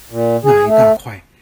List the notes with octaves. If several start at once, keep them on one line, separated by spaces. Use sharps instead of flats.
A#2
G#4
A3